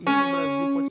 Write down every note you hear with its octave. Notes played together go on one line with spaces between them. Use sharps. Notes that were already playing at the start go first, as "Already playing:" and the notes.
C#4